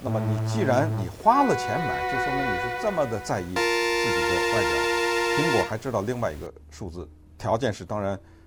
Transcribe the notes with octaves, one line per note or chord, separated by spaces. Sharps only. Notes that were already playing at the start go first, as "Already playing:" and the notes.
A2
F#4 B4
F4 A#4 A5